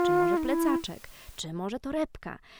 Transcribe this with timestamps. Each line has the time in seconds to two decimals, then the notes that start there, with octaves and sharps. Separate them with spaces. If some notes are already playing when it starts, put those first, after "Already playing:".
Already playing: F4
0.37 D#4
0.45 E4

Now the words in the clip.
Czy może plecaczek? Czy może torebka?